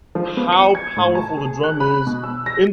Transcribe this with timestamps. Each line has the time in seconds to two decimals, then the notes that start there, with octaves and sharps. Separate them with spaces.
0.15 F3
0.37 B3
0.52 C#7
0.75 G#6
0.96 A2
1.15 A5
1.37 G#4
1.63 F#6
1.80 B5
2.07 B2
2.24 E6
2.46 A#6